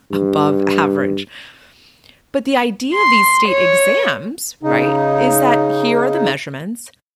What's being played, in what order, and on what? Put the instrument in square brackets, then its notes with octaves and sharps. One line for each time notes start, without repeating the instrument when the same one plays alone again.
[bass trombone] G2
[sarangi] C6
C#5
[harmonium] C#3 D#4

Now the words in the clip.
above average. But the idea of these state exams, right, is that here are the measurements,